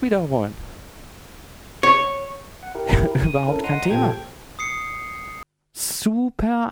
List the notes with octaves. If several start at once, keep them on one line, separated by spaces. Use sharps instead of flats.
C#5
F#5
E4 G4 A#4
D#6
C#4 E4 A4 A#4
D#5 F#5 A#5 C6 D#6
A#2 F3 G4 A4 G5 G#6
D#6 C7 C#7